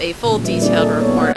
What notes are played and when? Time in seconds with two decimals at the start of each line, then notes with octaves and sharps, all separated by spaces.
0.24 A#2 D3 C#4
0.41 F3 G3 A#3 F4 B4 E5
0.61 C4 D4 D#4 G#4 D5 D#5
0.76 A4
1.01 B3 C4 C#5
1.16 C5 F#5